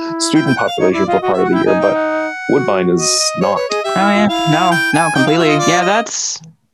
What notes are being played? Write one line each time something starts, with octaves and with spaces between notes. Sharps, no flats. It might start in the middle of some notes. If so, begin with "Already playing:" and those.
Already playing: E4
G5
G5
F#5
F5
D#4 C#5
E4 D5
F4 D#5
F#4 D#5
F#4 E5
F#5
E4 G5
D#4 G#5
G5
F#5
F#4
D#5
D#5
C5 C#5
B4 C#5
G#4 D#5
G4 E5
E4
F4
E4 F5
G5
G#5
D#4 G5
E4 F5
F#4 E5
F4 D#5
D5
D#5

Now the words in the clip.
student population for part of the year, but Woodbine is not. Oh yeah. No, no, completely. Yeah, that's